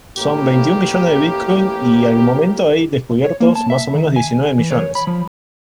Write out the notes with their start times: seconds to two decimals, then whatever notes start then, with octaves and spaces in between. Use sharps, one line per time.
0.16 A1 A2 A#3 G4
3.24 C#5
3.40 A#3
3.55 A5
3.70 E5
3.94 D#3
4.16 G#5
4.59 E3
4.71 C#5
4.95 B5
5.07 F3